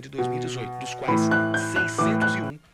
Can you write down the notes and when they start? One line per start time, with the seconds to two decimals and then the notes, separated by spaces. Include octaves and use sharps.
0.18 B2
1.08 A2 E3 B5
1.31 F#6
1.54 G6
1.76 F#6
1.98 A2 E3 D6
2.22 F#6